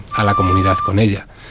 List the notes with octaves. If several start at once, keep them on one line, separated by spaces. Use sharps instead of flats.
D6